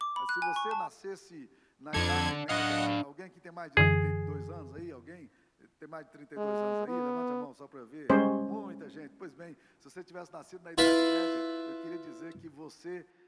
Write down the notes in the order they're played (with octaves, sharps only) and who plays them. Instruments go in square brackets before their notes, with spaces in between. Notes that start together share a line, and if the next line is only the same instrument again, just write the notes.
[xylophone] D6
B5
F#6
G#5
C#6
A5
[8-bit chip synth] F2 G#6 [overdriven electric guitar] D4 A4
[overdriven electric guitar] D4 F5 [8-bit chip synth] D#5 F#5
[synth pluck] F#2 D3 E3 [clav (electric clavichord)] G#4
[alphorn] G#3
B3
[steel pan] G3 G#3 C#4 C5
[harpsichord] E4 F4 B4 B5 C6